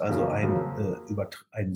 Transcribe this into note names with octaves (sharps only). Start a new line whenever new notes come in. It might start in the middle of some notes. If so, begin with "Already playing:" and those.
F2 C#3 F#3 A#3
F2 C#3 F#3 A#3